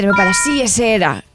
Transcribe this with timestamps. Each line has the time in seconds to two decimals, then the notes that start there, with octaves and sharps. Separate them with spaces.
0.10 F6
0.13 B5
0.16 D7
0.19 A#6